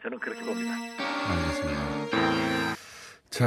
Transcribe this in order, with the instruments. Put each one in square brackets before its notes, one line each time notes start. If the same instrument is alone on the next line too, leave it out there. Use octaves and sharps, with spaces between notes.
[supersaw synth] A#3 B6 E7
[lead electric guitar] C#4 D4 [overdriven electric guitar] G4 A#4 [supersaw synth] C#5 C7
[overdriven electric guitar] D2 [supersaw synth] A#4
[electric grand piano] E2 A2 [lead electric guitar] C4 [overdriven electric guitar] G5